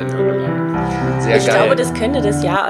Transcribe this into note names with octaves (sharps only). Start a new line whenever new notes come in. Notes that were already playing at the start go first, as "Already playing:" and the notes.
Already playing: C3
G3
E3
C2
C3
G3
E3
E2
D3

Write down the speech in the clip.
in irgendeinem Land. Sehr ich geil. glaube, das könnte das Jahr